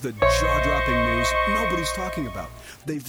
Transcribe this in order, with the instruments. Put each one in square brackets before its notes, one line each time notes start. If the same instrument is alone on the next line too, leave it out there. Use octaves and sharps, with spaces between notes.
[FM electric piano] A#1 E5 C6 [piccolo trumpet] C5 [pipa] C#5 [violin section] D#5 C#6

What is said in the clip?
the jaw dropping news nobody's talking about. They've